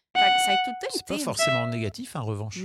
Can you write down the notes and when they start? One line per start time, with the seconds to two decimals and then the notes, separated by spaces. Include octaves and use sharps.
0.16 F#5
1.39 E5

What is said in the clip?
Fait que ça a tout le temps C'est pas forcément négatif, un revanche.